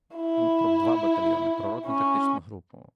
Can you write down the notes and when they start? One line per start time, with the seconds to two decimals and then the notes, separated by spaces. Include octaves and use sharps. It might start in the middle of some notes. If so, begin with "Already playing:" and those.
0.16 E4
1.87 C#4